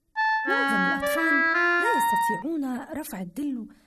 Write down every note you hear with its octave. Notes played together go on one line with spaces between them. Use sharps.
A5
C#4
D5
E4
F4
A#5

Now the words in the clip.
معظم الأطفال لا يستطيعون رفع الدلو